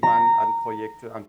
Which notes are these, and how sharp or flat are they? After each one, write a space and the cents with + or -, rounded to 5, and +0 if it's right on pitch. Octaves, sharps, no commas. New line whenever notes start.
A#5 -15